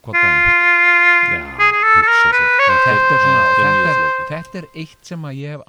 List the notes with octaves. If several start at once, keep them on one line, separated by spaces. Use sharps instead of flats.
F4
G#4
G#4
A4
A4
A#4
B4
C#5
C5